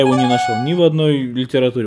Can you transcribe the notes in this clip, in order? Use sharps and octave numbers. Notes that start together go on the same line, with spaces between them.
G#5
D5
F#5
G#5
F#5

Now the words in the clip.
его не нашел ни в одной литературе.